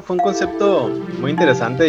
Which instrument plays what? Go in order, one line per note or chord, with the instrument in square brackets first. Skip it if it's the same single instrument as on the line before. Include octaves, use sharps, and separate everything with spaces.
[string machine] E4 G4 A4 [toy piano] F5
[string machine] F3 G3
[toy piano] D#4 [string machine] G4 F5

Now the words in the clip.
fue un concepto muy interesante